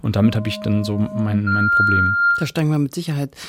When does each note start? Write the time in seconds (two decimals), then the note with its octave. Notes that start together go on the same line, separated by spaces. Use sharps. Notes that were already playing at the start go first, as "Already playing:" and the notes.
0.23 G#3
1.47 F6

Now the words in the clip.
und damit habe ich dann so mein, mein Problem. Da steigen wir mit Sicherheit